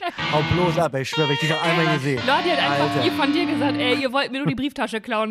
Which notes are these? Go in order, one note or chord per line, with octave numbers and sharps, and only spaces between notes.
D#2 E3
A#4
F3
D4 F5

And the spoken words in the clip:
ja, Hau bloß ab, ey, ich schwöre, wenn ich dich noch einmal hier sehe. Lordi hat einfach Alter. von dir gesagt, ey, ihr wollt mir nur die Brieftasche klauen.